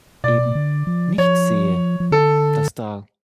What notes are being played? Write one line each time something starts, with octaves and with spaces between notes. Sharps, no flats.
B2 D5
D3
F3
F3 C#5
F3
D3 A4